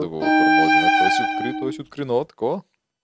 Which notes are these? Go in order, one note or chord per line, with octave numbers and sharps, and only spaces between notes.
D#4 G5